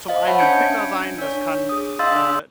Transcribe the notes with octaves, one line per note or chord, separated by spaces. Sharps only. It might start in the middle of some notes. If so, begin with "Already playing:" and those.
C5 D#5 F5
C#5 E5 F#5 A5 B5
C#4 D4 G6 G#6 C#7 D7
D4 C#5
G#4 D#6
D4 D#5 F5 C6 E6 A6